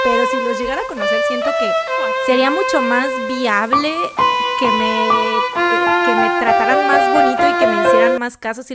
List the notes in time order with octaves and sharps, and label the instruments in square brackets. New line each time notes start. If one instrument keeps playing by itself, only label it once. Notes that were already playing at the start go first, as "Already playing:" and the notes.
Already playing: [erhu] C5
D5
E5
C5
[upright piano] D6
[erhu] B4 [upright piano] C6
[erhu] B4 [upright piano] C6
[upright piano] D6
[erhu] F4 [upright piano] C6
[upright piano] A5
G5
[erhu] G4 [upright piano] F5
[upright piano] D5
F5
F5
[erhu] F4 [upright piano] F5
[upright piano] E5
C5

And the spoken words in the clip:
Pero si los llegara a conocer, siento que Guajiro. sería mucho más viable que me, eh, que me trataran más bonito y que me hicieran más caso si